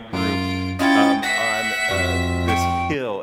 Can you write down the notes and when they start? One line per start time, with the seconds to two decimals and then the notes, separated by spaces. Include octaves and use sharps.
0.13 F#2 F4 D7
0.79 C#4 E4 F4 D#5 G5 A6
1.23 E5 F#5 A#6 B6
1.91 F2 F#4
2.48 G5 C#6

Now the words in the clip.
group, um, on uh, this hill